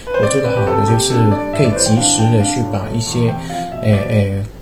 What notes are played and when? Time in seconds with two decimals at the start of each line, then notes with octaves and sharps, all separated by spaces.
0.07 B4
0.14 C5
0.23 C4 D5
0.44 C4 B4
0.57 G4
0.66 C3 A4
0.88 C3 G4
1.10 D4 A4
1.31 G3 D5
1.53 A2 E5
1.65 D5
1.71 B4
1.75 E3 C5
1.86 G5
1.97 D4 F5
2.19 D4 G5
2.40 D4 F5
2.62 A2
2.85 A3
3.07 E2
3.28 C3 G5
3.49 F3 F5
3.72 B2 E5
3.93 B2 D5